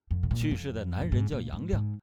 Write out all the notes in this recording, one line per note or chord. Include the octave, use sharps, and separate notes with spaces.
F2
C3
A#2
G#2
F2
A#2
G#2
A#2
G#2
G#2